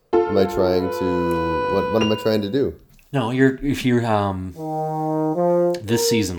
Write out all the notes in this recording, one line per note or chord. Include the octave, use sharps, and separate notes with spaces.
F4 A4
B4
F7
D#3
F3
A#4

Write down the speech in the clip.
Am I trying to what? What am I trying to do? No, you're if you're um this season.